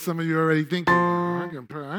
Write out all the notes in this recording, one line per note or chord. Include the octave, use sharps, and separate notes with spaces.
F3 C6 A6